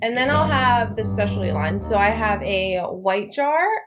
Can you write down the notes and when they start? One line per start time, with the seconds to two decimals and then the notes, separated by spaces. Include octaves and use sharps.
0.24 G1 F#2
0.93 A1 G2
1.79 D#2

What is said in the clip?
And as then I'll have the specialty line. So I have a white jar,